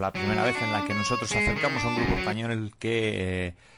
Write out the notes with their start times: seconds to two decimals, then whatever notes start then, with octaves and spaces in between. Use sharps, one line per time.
0.15 F#3
0.42 F#4
0.55 D4
0.90 C#5
1.31 G#3
1.56 D#3
1.75 D4
1.97 F#2
2.16 F#3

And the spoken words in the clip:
la primera vez en la que nosotros acercamos a un grupo español que eh,